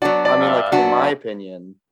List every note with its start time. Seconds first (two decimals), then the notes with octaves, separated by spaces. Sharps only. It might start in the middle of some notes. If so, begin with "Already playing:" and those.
0.02 F#3 B3 D4 F#4 D5
0.25 D5
0.48 E5
0.72 F#3 B3 D4 F#4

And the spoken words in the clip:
I mean, uh, like in my opinion,